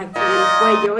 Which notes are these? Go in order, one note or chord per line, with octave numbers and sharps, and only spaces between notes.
A#2 D#5